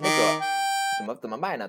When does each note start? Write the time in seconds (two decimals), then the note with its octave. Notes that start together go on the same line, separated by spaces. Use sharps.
0.02 D#3 D6
0.40 G5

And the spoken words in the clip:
那个怎么怎么卖呢？